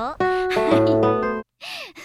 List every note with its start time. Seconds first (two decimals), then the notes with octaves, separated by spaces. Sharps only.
0.20 F#4
0.56 A3
0.71 A2
1.03 B3
1.23 C5